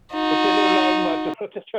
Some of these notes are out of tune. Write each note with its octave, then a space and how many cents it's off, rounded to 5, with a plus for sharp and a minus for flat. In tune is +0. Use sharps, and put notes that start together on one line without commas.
D#4 +0 F#4 -30